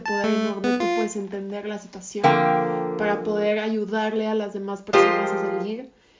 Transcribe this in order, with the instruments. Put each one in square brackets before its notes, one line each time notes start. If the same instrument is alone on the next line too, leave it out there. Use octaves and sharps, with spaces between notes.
[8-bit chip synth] A5
A3
B3
F4
[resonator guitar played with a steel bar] D3 F3 A#3 C4 A#4 G5
F3 G#3 F4 G4 A#4 C5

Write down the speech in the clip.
poder enorme, tú puedes entender la situación para poder ayudarle a las demás personas a salir